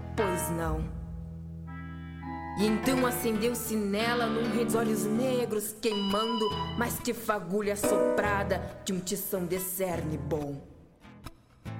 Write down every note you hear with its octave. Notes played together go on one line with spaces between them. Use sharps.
A#3 D#4 A4
A#1
C4 E4
C4 E4 G#5 A#5 B5
E3 F4
D#3 F#3 A3 F4 B4 F#5
A4
D2
B5
B3 D#4 B4 D5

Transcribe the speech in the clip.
pois não. E então acendeu-se nela num dos olhos negros queimando, mas que fagulha soprada de um tição de cerne bom.